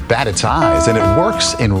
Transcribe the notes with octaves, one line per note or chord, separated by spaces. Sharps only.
E4
E4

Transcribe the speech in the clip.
bat its eyes, and it works in